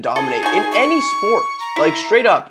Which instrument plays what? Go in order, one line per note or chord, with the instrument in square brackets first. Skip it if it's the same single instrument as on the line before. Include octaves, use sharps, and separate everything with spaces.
[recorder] G#4 [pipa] A4
[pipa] D#4 F#4 G#5
[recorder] C#6
A#5
[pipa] E4